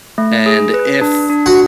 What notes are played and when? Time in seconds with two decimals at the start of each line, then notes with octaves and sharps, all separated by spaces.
0.18 A3
0.46 G#4
0.74 B4
1.01 D4
1.30 D4
1.46 F#4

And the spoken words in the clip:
And if